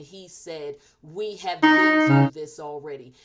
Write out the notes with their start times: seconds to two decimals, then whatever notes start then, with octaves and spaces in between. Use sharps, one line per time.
1.63 D#4
2.08 C#3